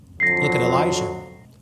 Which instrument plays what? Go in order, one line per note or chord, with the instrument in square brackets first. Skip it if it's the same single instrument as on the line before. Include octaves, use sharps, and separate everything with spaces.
[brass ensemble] F2 D3 F#3 [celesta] A#6 C7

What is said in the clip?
Look at Elijah.